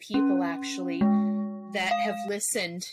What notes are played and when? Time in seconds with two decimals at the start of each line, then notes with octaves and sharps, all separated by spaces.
0.14 C#4
1.01 G#3
1.91 F5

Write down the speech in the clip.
people actually that have listened